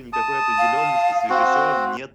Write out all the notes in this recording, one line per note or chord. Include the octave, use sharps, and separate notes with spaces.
A5 D#6
F5
C4 F#4